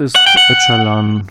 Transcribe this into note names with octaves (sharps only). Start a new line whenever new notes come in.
F#5
G5
F#5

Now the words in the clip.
ist Öcalan